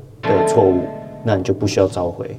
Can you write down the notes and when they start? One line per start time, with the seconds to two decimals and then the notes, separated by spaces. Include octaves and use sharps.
0.23 B2 D3 F3 G#3 A3